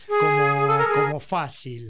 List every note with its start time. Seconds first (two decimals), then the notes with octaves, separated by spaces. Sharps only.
0.09 G#4
0.57 G#4
0.67 A4
0.78 A#4
0.88 G#4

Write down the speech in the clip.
como, como fácil.